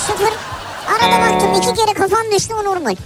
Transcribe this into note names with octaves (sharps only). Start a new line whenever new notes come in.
D2 F#3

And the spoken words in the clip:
Sıfır. Arada baktım iki kere kafam düştü o normal.